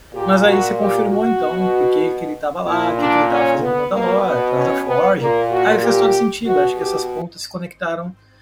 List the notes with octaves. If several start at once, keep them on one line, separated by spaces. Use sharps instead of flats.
A#2 G4
F#4
G4
F#4
B2
A#2 E4
D4
C#4
B3
B2 A#3
B3
C#4
B3
A#2 A#3
F#4
G4
B2 F#4
G4